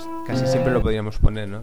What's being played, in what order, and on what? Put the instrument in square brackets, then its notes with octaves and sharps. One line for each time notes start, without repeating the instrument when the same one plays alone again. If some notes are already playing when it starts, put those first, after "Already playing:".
Already playing: [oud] E4
[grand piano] C3 [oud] F3
[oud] E3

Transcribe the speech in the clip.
casi siempre lo podríamos poner, ¿no?